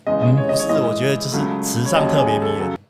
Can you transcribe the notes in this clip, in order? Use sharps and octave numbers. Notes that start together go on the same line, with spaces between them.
E2 C#3 G#3 D#5
D#5
C#5
D#5
C#5
A2 E3 G#3 D#5
C#2 C#3 F#3 A3
C#5
D#2 C#3 F#3 A3 D#5
C#5
G#4
G#4
A4
C#3 F#3